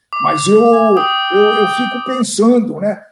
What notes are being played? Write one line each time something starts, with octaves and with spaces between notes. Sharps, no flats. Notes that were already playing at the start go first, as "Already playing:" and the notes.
D6
G#5
G5 D#6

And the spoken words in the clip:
Mas eu, eu, eu fico pensando, né?